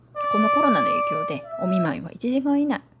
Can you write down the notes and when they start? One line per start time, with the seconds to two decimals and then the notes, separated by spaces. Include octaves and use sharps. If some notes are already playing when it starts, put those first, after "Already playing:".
0.17 D5
1.46 E5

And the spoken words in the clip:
このコロナの影響でお見舞いは1時間以内。